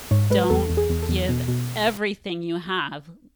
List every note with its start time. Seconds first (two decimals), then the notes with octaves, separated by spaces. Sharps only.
0.11 G#2 C#5
0.30 G#3 B4
0.50 E2 A4
0.70 E2
0.77 G#4
0.90 E2
1.03 A4
1.09 E2
1.29 B2
1.48 B2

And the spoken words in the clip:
Don't give everything you have.